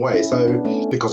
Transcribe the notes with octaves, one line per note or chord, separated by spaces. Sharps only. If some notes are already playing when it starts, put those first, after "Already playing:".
C#4 E4
B3 D4
B3 D4
A3 C#4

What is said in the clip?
way. So, because